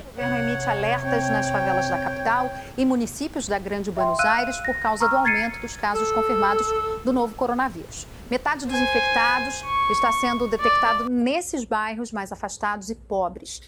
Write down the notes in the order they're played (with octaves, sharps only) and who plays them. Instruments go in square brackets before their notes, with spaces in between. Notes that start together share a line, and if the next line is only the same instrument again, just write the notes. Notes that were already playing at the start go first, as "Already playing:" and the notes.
[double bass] C3 [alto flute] C#5 [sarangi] F#5
[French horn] C4 [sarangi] G5
[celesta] E5 G5 C6
F5 E6 F#6 D#7
A#6
A#5 C#6 E6 F6
G#6 A6 C7 C#7 D#7
[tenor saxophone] A4
[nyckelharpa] C5 G#5
C#6
D5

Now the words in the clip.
O governo emite alertas nas favelas da capital e municípios da Grande Buenos Aires por causa do aumento dos casos confirmados do novo coronavírus. Metade dos infectados está sendo detectado nesses bairros mais afastados e pobres.